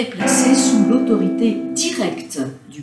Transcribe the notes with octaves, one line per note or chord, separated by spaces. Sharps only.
G3 B3 C4 E4 C5 C#5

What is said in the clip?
est placée sous l'autorité directe du